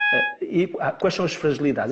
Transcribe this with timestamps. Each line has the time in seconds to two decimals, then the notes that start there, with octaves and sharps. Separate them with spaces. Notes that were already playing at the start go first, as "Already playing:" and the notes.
Already playing: G#5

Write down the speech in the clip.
e, ah, quais são as fragilidades?